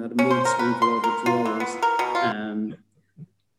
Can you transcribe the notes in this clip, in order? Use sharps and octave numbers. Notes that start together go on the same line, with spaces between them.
C#4
C5
A#4
B4
C6
A#4
F4
E3
B3
A#4
B2
F4